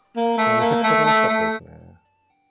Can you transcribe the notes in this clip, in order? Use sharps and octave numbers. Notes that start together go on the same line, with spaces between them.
A#3
A3
A#3
A3
A3
A3